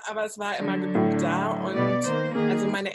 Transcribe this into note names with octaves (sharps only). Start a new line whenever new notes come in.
D3 F#3
A2
B2 B3 D5
D#3 A#3 C5
D#3 A#3 G#4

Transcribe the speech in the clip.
aber es war immer genug da und also meine